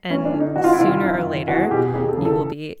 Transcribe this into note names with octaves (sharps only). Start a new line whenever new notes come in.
D2 C#4
D4
D3
D#4
E2 F#4
F4
E4
C3 D#3 F4
F#2
D#3
E2 F#4
G#4
B2 G4
D#2 G#4
A4
C#3 E3
A4